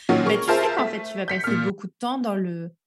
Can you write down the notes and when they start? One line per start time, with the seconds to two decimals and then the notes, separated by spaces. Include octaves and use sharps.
0.09 A#2 D#3 F#3 C#4 F4 F#4
0.25 G#4 A#4 C#6
0.48 F4 G#4 A#4 C5 E5 A5
0.77 A3 B6
1.28 G6 B6 C#7
1.44 A#2 F6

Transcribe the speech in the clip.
Bah, tu sais qu'en fait, tu vas passer beaucoup de temps dans le